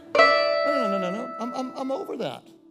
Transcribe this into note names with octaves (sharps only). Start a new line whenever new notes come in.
D5 E5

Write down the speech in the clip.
No, no, no, no, no. I'm, I'm, I'm over that.